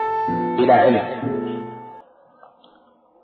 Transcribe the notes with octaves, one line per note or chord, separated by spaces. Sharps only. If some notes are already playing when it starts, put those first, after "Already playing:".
Already playing: A4
F3 B3 D4 F4
B2 A3 F4 G#4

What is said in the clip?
بلا علم.